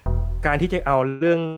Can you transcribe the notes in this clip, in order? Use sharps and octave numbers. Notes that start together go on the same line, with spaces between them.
E1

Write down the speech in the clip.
การที่จะเอาเรื่อง